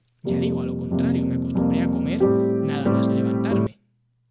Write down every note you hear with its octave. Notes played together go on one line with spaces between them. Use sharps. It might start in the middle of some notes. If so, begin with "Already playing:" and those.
F2 C3 G3 A#3
F2 C3 G3 A#3
F2 C3 G3 A#3
A2 G3 C4 G4
A2 G3 C4 G4
A2 G3